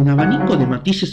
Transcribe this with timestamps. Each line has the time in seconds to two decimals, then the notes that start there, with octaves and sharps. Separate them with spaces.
0.18 G#2 F#5
0.40 F#3